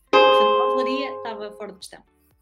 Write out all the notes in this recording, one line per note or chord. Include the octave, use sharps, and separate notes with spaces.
G#4 C5